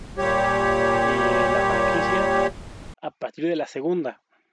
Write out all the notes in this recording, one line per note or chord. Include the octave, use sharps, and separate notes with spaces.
A#2 G3 G4 C#5